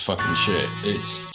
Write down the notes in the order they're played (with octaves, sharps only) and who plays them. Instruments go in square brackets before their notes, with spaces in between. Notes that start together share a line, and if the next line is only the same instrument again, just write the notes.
[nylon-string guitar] A2 E3 [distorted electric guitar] F#3 [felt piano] C#6 [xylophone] F#6 A6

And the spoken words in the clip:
fucking shit. It's